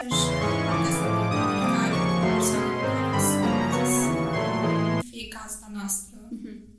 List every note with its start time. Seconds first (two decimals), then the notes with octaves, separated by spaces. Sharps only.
0.11 E2 C#3 E3 C6
0.41 G#2 E3 G#3 C#4 C#6
0.71 F2 C#3 E3 D6
1.01 A2 F3 G#3
1.31 G2 D3 G3 D#6
1.61 C3 F3 A#3 D6
1.91 D#2 C#3 F3 G#3 C#6
2.22 F#2 C#3 F#3 A3 C6
2.52 B2 G#3 C#4
2.82 G#2 D#3 G#3 C4
3.13 G2 D3 G3 B5
3.42 F#2 C#3 F3 A#3 C#4 A#5
3.72 C#3 F#3 B3 C#6
4.02 D#2 C#3 E3
4.33 A#2 F#3 A3 C6
4.62 A2 E3 G#3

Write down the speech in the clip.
și partea asta de comunicare cu persoanele care o să urmeze să fie gazda noastră mm-hmm.